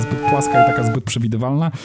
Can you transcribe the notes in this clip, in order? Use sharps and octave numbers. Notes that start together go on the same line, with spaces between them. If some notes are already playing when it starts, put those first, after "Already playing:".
Already playing: D3
G#5
F5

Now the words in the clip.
zbyt płaska i taka zbyt przewidywalna.